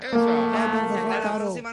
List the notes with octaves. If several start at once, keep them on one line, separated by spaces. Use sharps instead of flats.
A3 A#3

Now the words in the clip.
Esa. Ah, Gracias, profesor A la Caro. próxima